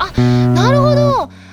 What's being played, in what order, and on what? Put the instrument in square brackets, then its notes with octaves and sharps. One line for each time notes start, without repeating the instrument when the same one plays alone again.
[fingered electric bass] B2